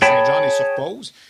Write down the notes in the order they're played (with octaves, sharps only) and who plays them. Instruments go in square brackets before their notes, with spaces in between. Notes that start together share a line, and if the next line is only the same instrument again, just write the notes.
[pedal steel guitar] G#4 C#5 G5 A5 B5